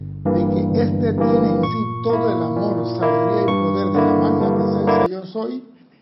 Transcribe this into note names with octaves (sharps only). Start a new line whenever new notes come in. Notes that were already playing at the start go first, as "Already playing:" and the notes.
Already playing: G1
G2 E3 A#3
G1
G2 E3 A#3
A#2 C#6
A#3 E4
A#2
A#3 E4
G2 C#6
D3 A#3 E4
G2
D3 A#3 E4